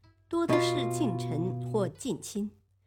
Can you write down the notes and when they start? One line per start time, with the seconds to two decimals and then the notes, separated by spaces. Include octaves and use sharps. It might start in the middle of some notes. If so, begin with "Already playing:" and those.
0.49 B2 F4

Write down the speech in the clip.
多的是近臣或近亲，